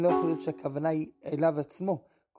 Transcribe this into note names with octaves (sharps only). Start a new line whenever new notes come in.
C#4 F#4 G#4 F#5 G#5 C#6